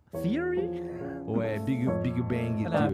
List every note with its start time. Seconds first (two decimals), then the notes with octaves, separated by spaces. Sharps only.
0.13 E2 C#5
0.57 F3
1.01 C#3
1.44 A3
1.87 F2 C#5
2.31 A3
2.74 D3 D5